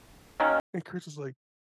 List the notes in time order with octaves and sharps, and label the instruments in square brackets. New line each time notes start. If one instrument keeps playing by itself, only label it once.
[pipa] D#3 F#3 A#3 C#4